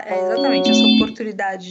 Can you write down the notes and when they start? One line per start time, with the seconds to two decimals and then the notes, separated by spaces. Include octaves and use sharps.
0.11 F#3
0.37 C#4
0.66 A3 C4 D4